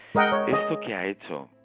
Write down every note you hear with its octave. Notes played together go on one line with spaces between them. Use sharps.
G#3 A#4 D#5 F#5 G5
C#5
G#4 D#5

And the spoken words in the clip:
Esto que ha hecho,